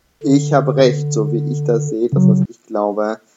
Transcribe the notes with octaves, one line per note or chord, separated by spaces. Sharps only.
D3
C#3 F#3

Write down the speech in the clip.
Ich habe recht, so wie ich das sehe, das, was ich glaube,